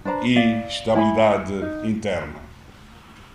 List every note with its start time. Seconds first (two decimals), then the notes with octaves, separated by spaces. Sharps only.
0.05 D4 B4 C5 A#5
0.36 D5 F5
0.95 E4 G#5 A5 B5
1.62 D#4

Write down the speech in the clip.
e estabilidade interna.